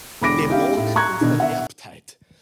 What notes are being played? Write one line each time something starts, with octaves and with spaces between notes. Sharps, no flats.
E1 D3 B5 D6 A#6 D7
C#4 D#4 G4 E5 F5
A2
A#5 C#6 F#6 G#6
B2 D3 D#3
E5 F#5